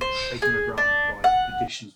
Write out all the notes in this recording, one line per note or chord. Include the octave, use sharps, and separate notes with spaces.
C5
G#4
D4
F#5